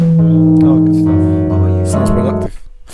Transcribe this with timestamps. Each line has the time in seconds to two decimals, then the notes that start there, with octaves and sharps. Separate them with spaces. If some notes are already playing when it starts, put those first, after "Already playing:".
Already playing: E3
0.18 G#2
0.62 G#2
1.06 F#2
1.50 F#2
1.93 G#3 A3